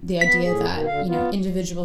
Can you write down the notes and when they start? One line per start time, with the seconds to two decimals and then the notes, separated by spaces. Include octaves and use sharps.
0.21 B3 B6
0.44 A2 G#4
0.70 B2 D#3
0.86 D2 D3 F5
1.07 B3 F4